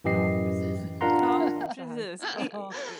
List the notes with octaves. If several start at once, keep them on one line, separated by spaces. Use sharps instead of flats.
F#2 A2 E3 G4 D#5 C7
D4 F4 A#4 F#5 A#5 C6